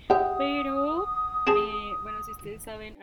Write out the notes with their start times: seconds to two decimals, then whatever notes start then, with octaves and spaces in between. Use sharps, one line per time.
0.10 G4 E5 F#5 D#6
1.47 C4 G#4 A5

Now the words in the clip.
Pero Eh, bueno, si ustedes saben,